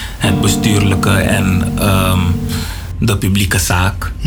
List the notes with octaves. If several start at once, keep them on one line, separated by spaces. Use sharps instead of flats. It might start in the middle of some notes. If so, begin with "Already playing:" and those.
G2 D3 A#3 B3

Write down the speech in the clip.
het bestuurlijke en ehm, de publieke zaak,